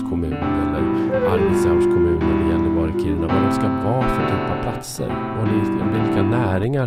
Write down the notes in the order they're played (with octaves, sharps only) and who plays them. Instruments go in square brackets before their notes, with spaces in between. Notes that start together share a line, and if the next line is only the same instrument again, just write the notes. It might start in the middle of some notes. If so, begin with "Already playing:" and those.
Already playing: [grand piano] A2 [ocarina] C4
[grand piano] D3
[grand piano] A2 C3 [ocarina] D4
[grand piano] G2 B2 [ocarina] E4
[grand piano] A2 [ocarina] C5
[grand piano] G2 [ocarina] B4
[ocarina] A4
[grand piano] G2 [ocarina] G4
[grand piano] G2 B2 [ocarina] F4
[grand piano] G2 B2 [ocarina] E4
[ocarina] F4
D4
E4
[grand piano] A2 C3 [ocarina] C4
[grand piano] A2 C3
B2 D3
B2
A2 C3
[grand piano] G2 B2 [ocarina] E4
[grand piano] A2 C3 [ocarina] E4
[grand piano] D3
A2 C3
G2 B2